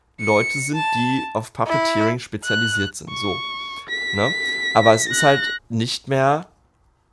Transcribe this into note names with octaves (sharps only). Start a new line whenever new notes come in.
C#7
A5
E4
F#6
C#6
B6
F#6 A#6